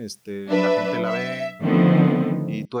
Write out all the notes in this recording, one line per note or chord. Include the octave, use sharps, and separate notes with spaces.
F#3 D4 B4 E5
E5
D3 D#3 F3 A3 B3 C4